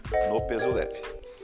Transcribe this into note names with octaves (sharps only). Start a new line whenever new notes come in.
A4 C5 D#5 F#5
G4 A#4 D5 G5 G#6